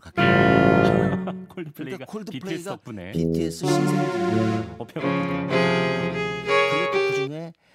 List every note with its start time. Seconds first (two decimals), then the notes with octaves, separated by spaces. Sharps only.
0.18 A1 G2 C#3 F#3 G3 F4
3.14 E2
3.63 D3 F#3 F4
4.29 A2
4.99 C#3 F3
5.48 C3 F3 G#4
6.13 G#4
6.46 G#4 A#4 C#5
6.92 G4